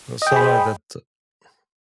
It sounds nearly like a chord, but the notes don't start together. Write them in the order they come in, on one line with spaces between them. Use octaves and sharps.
D#5 G5 G#4 B5 C5